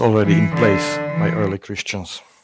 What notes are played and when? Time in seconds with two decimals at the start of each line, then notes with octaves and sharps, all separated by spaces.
0.25 E3
0.55 D3
1.13 E3